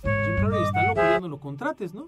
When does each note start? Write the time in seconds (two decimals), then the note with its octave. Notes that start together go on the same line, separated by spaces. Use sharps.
0.04 E2 G#2 C#5
0.37 G2 A#2
0.50 D#5 D6
0.73 F#5
0.95 D2 G#4 C5 E5